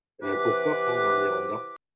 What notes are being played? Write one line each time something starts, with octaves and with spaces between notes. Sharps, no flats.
C3 E3 G4 B4 F#5 D6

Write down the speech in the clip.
Euh, pourquoi prendre un Miranda